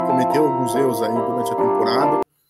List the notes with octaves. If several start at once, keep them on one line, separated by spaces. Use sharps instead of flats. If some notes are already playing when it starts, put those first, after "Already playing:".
Already playing: F3 C4 E4
A5
F3 C4 E4 A#5
G3 A#3 E4
G3 A#3 E4 A#5
G3 A#3 D4 F4
G3 A#3 D4 F4 A5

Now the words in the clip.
Cometeu alguns erros aí durante a temporada,